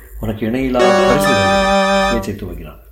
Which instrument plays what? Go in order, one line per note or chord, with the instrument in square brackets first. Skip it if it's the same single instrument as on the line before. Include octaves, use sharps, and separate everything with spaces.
[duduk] G3 [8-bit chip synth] F#4 C#5
[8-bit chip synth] G5 D#6 A6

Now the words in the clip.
உனக்கு இணையிலா பரிசு தருகிறேன் என்று பேச்சை துவங்கினான்.